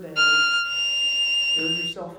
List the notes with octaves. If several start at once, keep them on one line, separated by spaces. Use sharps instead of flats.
F6
F7